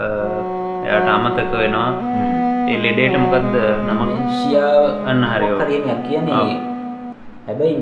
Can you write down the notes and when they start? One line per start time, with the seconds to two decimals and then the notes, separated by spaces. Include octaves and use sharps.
0.20 F#3
0.92 F#3
1.29 F#3
2.01 B3
2.73 G#3
3.09 F#3
3.45 G#3
4.17 B3
4.53 G#3
5.97 B3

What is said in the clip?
එයාට අමතක වෙනවා. ඒ ලෙඩේට මොකක්ද නමක් මනුෂ්‍යාව අන්න හරි, ඔව්. මොකක් හරි එහෙමයක් කියන්නේ. හැබැයි